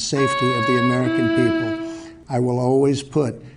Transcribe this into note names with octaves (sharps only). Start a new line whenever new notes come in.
C#5
E4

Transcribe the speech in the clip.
safety of the American people. I will always put